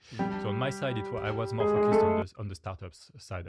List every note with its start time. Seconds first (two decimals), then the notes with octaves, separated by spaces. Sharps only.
0.19 G3 G4
1.60 G#3 G#4
1.76 G#3 G#4
1.91 A3 A4